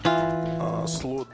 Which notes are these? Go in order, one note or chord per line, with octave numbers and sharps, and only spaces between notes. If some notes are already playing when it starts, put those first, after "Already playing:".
E3 F4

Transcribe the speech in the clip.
слот